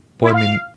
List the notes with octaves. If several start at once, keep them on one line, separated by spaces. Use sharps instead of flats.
E4
F4
F5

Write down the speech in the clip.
poimin